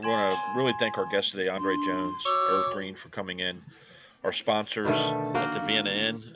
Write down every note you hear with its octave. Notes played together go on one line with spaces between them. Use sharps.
G#5 C6 G#6 E7
D4 C6
F#4 C#5 D6 E6
B2 D3 D#3 A3
A#3 F#4 F5 G5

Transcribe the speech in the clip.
want to really thank our guest today, Andre Jones, Irv Green, for coming in. Our sponsors at the Vienna Inn.